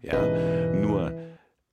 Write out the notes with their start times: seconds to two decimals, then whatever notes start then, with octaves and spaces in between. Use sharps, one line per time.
0.13 E1 G#2 C#3 E3 G3 C#4 B4 D#5